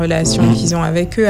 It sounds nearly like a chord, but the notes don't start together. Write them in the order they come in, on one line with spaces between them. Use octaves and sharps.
C3 A2 A3 C4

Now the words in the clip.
relation Mm. qu'ils ont avec eux.